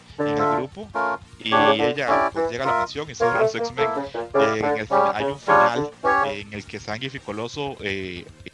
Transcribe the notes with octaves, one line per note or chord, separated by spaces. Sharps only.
D3
F4 A4 E5
A3 C#4 F4 A#4
C#3 D4 G4 C#5
D3
C#3
D3
D3 C#4 E4 G4 D5
E3
F4 A#4 E5
A#3 F4 A#4 C#5 F5
G3
A3
A#3
A3 A#3 E4 A4 E5
C#3
A#2
C#3 E4 G4 D5 F5
D3
C#3 G3 C#4 G4
C#3
C#3 G3 D4 F4 C#5
D3
E3 C#4 G4 C#5
C#3